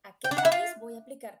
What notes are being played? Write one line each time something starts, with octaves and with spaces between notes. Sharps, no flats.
G5
D4
F#5
E4
F4